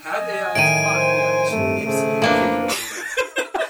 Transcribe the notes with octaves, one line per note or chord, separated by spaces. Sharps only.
D#5 G#5
A2 D#3 D7 D#7
C5
G2 C3 A3
C#3 A3 G#4 C5
F2 E3 F3 A#3 D4